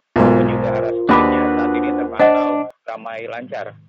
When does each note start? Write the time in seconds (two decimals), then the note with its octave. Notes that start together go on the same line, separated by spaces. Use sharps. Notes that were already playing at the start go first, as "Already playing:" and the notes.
0.16 B1 G#2 F4 A#4 C5
1.09 D#2 D4 F#4 G4 B4 B5 D6
2.20 D4 C5 D#5 F#5